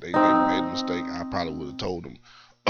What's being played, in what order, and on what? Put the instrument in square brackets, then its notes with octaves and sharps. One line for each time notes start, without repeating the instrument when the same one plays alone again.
[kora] C4 D#4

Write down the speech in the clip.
They they made a mistake. I probably would have told them.